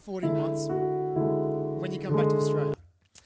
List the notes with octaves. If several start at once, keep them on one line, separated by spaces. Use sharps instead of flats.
D3 G#3 E4
F#4
D3 G#3 E4
D3 G#3